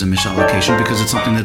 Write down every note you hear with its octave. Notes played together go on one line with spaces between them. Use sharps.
G#5 C#6
D#4 A4 C#5 D5 G5 A5
F4 A4 C5 F5 A#5
C6
D#5 F#5 A#5 D6